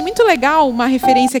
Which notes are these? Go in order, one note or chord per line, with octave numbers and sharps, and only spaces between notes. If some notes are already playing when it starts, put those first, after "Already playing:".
Already playing: F#5
G5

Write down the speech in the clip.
muito legal uma referência